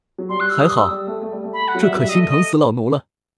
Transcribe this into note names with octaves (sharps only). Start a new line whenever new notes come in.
F#3
G3 C6
F#6
E6
D#6
E6
G3
A3
A3
G3
A3
B5
F#5
F#3
G3 E5
F#3
G3 E5
D#5
A3
D#5